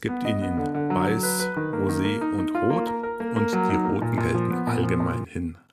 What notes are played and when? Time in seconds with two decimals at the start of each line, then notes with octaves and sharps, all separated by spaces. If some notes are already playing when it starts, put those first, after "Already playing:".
0.09 B3
0.25 D#5
0.42 B3
0.57 D3
0.74 D3
0.90 F#3
1.07 F#3
1.23 B4
1.40 B4
1.56 D#3
1.73 A#3
1.89 D#3
2.05 A#3
2.21 D#4
2.38 D#4
2.55 F4
2.70 A#3
2.87 A#4
3.03 A#4
3.20 A#3
3.36 A#3
3.53 F#3
3.69 D#4
3.85 A#3
4.02 A#2
4.18 A#2
4.34 F3
4.51 B3
4.67 A#2
4.83 F3
5.00 A#2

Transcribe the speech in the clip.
gibt ihn in Weiß, Rosé und Rot und die Roten gelten allgemein hin